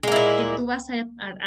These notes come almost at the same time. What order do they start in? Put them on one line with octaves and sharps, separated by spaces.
G#3 A#3 E4 A#2